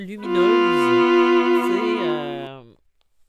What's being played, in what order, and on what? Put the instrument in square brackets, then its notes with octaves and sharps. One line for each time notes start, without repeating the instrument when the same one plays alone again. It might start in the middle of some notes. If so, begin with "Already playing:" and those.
[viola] B3 F4